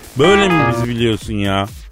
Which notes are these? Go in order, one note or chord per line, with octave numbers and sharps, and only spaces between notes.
E4 G4
A#3
G#4
A#2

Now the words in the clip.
Böyle mi biz biliyorsun ya?